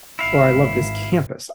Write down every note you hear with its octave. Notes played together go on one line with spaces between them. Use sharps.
G#1 E4 F5